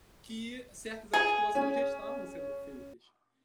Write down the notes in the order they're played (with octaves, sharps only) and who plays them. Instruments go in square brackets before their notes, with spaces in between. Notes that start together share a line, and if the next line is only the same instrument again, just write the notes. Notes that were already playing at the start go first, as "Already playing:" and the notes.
[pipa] G#4
[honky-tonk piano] C#4